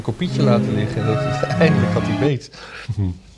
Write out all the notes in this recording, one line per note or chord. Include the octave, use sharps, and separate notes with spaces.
C3 G#3
E3
C#3 D#5 F#5 E6 A#6
G#2 F3 G#3 C#6 G#6
D4 E5 G5 G#5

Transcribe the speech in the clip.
kopietje laten liggen en dat, eindelijk had hij beet.